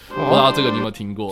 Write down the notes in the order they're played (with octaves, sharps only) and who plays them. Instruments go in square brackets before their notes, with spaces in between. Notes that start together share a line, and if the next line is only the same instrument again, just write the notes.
[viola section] G3 D4 G4 D5 [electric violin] C5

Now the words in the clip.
不知道这个你有没有听过？